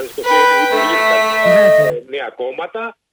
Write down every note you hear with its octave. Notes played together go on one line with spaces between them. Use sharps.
B4 G5
A3 E5
D#5